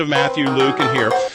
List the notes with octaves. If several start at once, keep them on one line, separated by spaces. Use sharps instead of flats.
C4 B4
D#3
F#3 D#4 G#4
A3 A4
G#4 C#5
C5 F#5